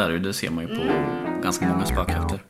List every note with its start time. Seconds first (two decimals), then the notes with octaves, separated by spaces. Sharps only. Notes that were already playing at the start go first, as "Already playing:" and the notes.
0.88 E2 D3 C4 F4 D5
1.24 F2 D#4 A#5
1.62 E3 G#3 F#4
1.89 B1
2.08 E2 G2 D3 G5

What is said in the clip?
är det det ser man ju på ganska många spökjakter.